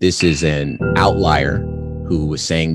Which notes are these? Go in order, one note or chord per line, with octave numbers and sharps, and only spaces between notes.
E7
D#1 G3 B4 F6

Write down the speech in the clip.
this is an outlier who was saying